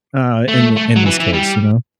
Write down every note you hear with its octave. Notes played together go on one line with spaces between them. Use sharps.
A3
A3
F#3
E3
E3
G3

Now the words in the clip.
uh in in this case you know?